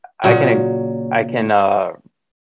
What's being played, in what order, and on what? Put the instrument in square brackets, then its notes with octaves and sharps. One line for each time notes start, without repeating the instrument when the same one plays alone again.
[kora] A#2 C#3 F#3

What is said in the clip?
I can I can uh,